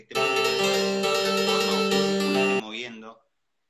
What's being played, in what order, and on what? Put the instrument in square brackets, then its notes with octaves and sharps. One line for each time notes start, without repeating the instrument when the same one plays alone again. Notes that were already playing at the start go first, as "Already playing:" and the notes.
[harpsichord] C3 A4
A4
A#4
G3 C5
A#4
G3 A4
A#4
A4
A#4
G3 A4
A#4
A4
G3 A#4
D4
C3